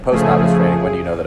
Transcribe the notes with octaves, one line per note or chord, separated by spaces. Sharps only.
C#3 F3 A3 G#4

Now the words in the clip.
post novice training, when do you know that